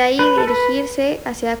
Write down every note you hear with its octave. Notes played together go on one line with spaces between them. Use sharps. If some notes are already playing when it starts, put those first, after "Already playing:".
B4
A4
B4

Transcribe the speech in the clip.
ahí dirigirse hacia